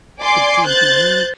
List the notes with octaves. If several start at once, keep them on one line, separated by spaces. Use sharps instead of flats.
D5 G#5 C6 D6
C5 F#6 G6 A6